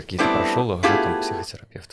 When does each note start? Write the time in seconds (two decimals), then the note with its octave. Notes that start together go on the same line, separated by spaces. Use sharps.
0.18 G3 A3 B3 C4 D4 E4
0.83 A3 B3 E4 F4 G4 G#4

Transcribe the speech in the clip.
какие-то прошел, а уже там психотерапевт.